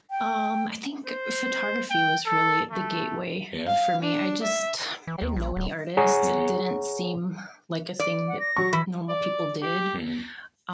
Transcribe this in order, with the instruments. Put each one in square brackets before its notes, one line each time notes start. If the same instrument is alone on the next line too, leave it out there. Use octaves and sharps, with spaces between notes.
[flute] G5
[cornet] C5
G5
A4
A3
[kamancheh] F5
D4
E5
[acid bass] E3
D#2
A#1
D1
[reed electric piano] G#4 C#5 F#5 G#5 A#5 C#6
[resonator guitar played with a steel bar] D5
[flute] F#5
A#6
[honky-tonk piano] F#3 C#6
[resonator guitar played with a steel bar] E3 [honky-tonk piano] B6
[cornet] D5
G4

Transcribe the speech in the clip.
Um, I think photography was really the gateway yeah. for me. I just I didn't know any artists. Mm-hmm. It didn't seem like a thing that normal people did. Mm-hmm.